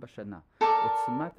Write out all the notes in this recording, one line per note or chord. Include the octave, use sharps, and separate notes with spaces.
A4 A#4 D5 A5